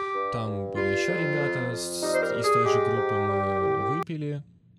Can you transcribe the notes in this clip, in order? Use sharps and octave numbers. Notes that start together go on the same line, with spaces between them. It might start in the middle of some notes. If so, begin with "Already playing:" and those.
Already playing: G4
G2
G2
G3 F4
F2
F2
F2
G3 D#4
C5
A#4
G3
G#4
G#3 G4
G#2
G3
C2